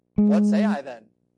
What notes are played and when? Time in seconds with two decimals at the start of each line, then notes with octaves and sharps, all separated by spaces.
0.18 G#3